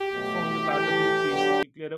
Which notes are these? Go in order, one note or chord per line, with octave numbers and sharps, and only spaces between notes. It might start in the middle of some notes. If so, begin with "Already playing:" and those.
Already playing: G4
B2 F#3 A3
A2 E3 A3 G4
D3 F#3 B3